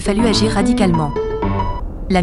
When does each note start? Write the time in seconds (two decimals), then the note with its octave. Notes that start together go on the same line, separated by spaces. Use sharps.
0.06 G3
0.19 F#2
0.33 A2
0.44 D3
0.61 B3
0.83 A#2
0.94 B5
1.16 A4
1.30 A4
1.42 G2
1.59 B5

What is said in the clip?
fallu agir radicalement. La